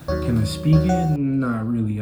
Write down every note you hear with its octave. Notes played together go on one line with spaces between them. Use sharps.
D#2 D#3 F#3 C#5
D#2 D#3 F#3 C#5
F#5